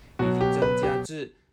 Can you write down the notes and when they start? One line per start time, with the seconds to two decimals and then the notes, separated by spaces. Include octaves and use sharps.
0.19 B2 F#3 F#4
0.41 G4
0.62 B4
0.83 G4